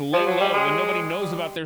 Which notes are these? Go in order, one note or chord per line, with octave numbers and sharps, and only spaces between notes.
F3
F#3
G3
G#3
G3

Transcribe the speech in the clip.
lay low and nobody knows about their